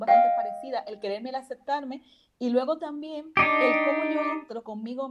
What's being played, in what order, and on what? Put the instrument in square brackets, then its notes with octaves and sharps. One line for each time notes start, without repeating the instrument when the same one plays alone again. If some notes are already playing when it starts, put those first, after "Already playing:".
[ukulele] D#5 F5 G5
[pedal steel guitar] D4 D#4 G4